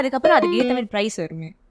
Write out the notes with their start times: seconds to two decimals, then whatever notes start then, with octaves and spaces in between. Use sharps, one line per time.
0.25 D#5
0.42 F4
0.60 B3